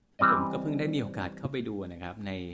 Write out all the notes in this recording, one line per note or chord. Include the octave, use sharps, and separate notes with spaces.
E3 G3 C4 D5 D#5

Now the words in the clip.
ผมก็เพิ่งได้มีโอกาสเข้าไปดูนะครับ ใน